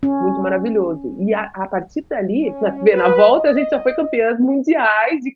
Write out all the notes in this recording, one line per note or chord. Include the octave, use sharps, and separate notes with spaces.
C#4
C#4
B4
D#5